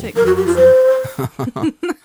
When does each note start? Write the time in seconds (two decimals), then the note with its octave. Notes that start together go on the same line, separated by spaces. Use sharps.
0.16 A#4
0.26 F#4
0.36 G4
0.46 F4
0.56 C5